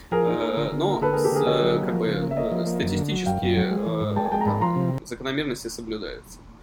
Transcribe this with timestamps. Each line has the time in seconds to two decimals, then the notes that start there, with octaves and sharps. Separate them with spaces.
0.11 F3 G#4 A#4
0.27 D#4
0.42 A#3
0.57 D3
0.72 D3
0.87 A#3
1.01 D3 A4 B4
1.13 A#3 G#4 A#4
1.24 G4 A4
1.32 D3 G#4 A#4
1.46 D3 C#5 D#5
1.62 F#3
1.77 A#3
1.92 F3
2.07 C#3
2.22 A#3
2.31 E5
2.36 A#3 C#5 D#5
2.51 F3
2.66 A#3
2.82 F#2
2.97 D3
3.11 F#3
3.26 F#2 F5 G5
3.42 F#2
3.57 F#3
3.71 G#3
3.86 E3
4.01 G#2
4.16 G#3 G5 A5
4.25 G#5
4.32 G#3 G5 A5
4.41 A#5
4.46 G#2 A5 B5
4.61 F3 A#5 C6
4.76 C3